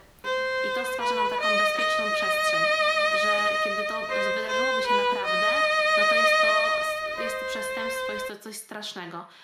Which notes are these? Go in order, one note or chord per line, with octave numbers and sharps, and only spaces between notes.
C5
B4
D#5
D#5
C5
C5
B4
D#5
C5